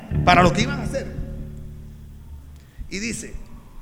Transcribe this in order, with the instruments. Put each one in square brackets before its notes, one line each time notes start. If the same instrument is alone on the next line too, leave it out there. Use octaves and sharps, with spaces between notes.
[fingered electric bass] D1 D2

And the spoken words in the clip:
para lo que iban a hacer. Y dice,